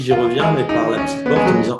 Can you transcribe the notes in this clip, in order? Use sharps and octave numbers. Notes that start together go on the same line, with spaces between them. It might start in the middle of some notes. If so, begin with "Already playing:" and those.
F4
G#3
D#4
C#4
B3
G#3
F#3